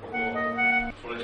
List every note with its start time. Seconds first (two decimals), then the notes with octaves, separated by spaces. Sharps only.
0.13 A#3 F#5
0.35 D#5
0.57 F#5
0.72 F#5